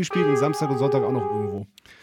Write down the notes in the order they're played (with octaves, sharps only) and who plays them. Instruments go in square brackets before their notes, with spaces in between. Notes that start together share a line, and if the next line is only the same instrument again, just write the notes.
[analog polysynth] G4 G#4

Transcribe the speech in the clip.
gespielt und Samstag und Sonntag auch noch irgendwo.